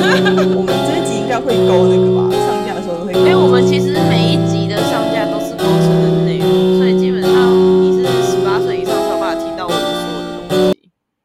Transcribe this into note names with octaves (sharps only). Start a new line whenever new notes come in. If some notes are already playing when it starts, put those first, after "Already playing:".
Already playing: C3 D#3 F#3 A#3 D4
C3 F3 A3 C#4
B2 F#3 A3
G#3 C4 D#4 G#4
B2 F#3 A3 C#4
A2 E3 G3 C4
D3 F3 A3 C#4 E4
E3 G3 B3 D#4 F#4
D#3 F#3 B3
D#3 F#3 A#3 C#4 F#4
C3 F3 A#3 D#4 F#4
G#3 C4 E4 G#4
F3 A#3 D4 G4
D3 F#3 B3 D4